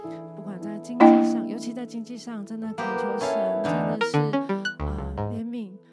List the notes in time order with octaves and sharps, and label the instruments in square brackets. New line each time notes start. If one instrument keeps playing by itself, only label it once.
[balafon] A#3 D4 E4 D#5 G5
[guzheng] A#3 B3 G4 C5
C#4 E4 A4 F5
E2 D3 D#4
[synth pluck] A#4
D3
C#4
G3
F#6
D2
C#2
G#2